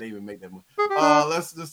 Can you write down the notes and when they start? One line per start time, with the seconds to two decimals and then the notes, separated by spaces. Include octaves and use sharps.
0.78 G#4
0.90 G4
1.01 D4